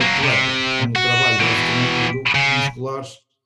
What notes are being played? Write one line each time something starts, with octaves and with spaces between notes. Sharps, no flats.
F#3 A#3
C3
F#4
B2 E3
C#3